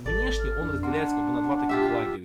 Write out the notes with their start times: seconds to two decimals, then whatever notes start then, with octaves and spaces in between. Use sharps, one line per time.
0.06 G#1 A4 D5
0.40 F6
0.62 F2 D4
0.83 A#3 D4 F#5 C6
1.69 F4 G4 E5